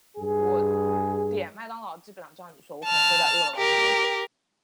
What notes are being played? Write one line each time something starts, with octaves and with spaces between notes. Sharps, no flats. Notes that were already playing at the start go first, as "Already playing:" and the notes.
G2 G#4
A5 F6
G4 A#4